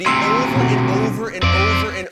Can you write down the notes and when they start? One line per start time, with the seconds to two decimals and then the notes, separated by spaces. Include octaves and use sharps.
0.06 D2 C3 C6 E6
0.56 B2 F#4
1.43 F2 C4 D5